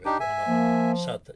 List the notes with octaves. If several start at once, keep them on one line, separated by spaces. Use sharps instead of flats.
D4 D#4 G4
E5 G#5
F3 A#3